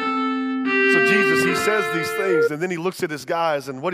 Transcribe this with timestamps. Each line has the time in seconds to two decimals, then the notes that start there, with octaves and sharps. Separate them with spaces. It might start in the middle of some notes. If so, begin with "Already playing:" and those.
Already playing: C4 A4
0.66 C4 G4
0.82 C4
0.93 A#3
1.20 C4
1.47 F4 A4
2.29 A#4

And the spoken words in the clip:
So, Jesus, He says these things, and then He looks at His guys, and what